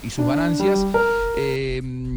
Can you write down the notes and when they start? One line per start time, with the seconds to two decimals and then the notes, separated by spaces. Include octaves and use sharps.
0.19 D4
0.59 G3
0.94 A#4